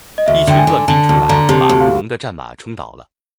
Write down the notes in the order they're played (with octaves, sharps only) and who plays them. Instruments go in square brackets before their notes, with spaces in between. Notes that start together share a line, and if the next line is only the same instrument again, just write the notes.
[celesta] D#5
[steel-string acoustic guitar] D2 [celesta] E5
[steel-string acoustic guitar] D3 [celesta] G5
[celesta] G#5
[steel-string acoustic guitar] D3
[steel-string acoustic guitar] D3 [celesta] A5
[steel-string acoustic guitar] D2 [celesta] A5
[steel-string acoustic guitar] D3 [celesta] A#5
[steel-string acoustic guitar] C3 [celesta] A5
[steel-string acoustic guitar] D2 [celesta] A5
[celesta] F5